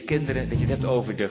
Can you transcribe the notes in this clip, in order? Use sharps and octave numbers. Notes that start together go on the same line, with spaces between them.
D#3
A1 A2
F#1 C#2 A#2 D#3
C3